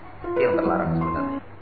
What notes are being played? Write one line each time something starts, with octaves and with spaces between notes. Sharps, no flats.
F4
B4
E4
F#3
E2
C6
C#4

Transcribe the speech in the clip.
itu yang terlarang sebenarnya.